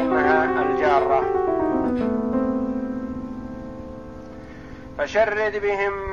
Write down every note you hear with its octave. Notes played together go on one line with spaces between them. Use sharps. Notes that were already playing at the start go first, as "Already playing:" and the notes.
Already playing: C4
F#4
G4
G4
F#4
G4
F#4
A4
A4
G4
F#4
E4
D#4
C4
B3
A3
B3
C4